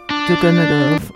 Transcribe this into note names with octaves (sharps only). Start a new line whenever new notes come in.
D4